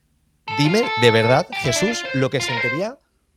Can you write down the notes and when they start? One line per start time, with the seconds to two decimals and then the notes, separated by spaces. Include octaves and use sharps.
0.48 A4
0.66 F4
0.83 A4
1.52 G4
1.64 E4
1.76 D4
1.88 F4
2.05 C5
2.40 F4
2.48 A#4
2.57 C5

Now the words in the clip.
Dime, de verdad, Jesús, lo que sentiría